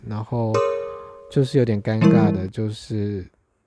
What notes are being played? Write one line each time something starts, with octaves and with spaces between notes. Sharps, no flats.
G#4 A#4 C#5 C6 D6 D#6
E3 G3 G#3 E4 A#4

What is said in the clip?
然后就是有点尴尬的，就是